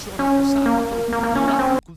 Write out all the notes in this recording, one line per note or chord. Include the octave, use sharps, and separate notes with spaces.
C#4
A#3
A#3
A#3
C#4
C#4
C4